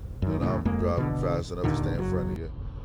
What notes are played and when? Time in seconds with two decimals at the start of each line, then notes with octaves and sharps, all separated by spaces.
0.22 F#2 D#3
0.41 E1 A#1 A2 C#3
0.65 F2 G#3 A#3
0.97 B2 D3
1.64 D#2 A#2 D3 D#3
1.95 F#1 F#3